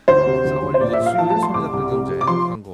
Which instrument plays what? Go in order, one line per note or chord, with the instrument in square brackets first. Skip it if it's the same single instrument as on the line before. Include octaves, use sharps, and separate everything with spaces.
[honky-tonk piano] D2 C5
C3
D2
D2
C5
A#2 D5
E5
A#2
F5
F3 A5
A5
A3
C6
C2 D6
C2
C3
C3
D6
F3 C6